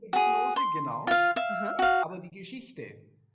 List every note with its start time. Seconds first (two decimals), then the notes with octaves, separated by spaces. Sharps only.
0.13 F#4 G#4
0.56 C6
1.07 F4 F5
1.36 E5 F5
1.79 F#4 F5